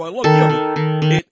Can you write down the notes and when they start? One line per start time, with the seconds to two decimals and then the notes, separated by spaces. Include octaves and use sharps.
0.24 D#3 A4
0.49 D#3
0.76 D#3
1.02 D#3